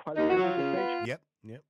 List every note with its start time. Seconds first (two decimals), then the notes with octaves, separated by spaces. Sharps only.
0.16 D#2 D#4
0.30 F#4
0.37 F#3
0.43 F4
0.56 C#3
0.76 B3